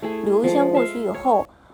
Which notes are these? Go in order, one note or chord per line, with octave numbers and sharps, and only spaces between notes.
A3 E4 G#4
F3 G#3
E5 F5
C#5